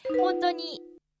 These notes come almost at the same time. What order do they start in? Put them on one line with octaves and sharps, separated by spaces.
C5 D#4 B4 F#5 F4